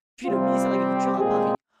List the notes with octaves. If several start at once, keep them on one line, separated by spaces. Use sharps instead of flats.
C3 G3 C4 F4
G4
A#2 G#3 C4 G#4